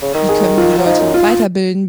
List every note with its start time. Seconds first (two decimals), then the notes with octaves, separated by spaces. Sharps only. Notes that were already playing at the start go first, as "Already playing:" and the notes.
0.01 C#3
0.14 D#3
0.29 G#4
0.58 F4
0.78 F#3
0.86 F3 D#4
1.00 F#2
1.14 F4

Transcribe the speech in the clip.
wie können wir die Leute noch weiterbilden?